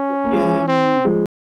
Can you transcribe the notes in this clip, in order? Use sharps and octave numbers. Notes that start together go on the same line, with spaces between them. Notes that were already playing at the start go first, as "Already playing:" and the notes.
Already playing: C#4
A#3
F3 G#3
C4
F3 G#3